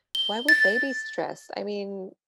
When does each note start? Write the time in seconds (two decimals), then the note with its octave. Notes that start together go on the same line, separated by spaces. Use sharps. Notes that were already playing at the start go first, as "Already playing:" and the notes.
0.15 G7
0.49 A6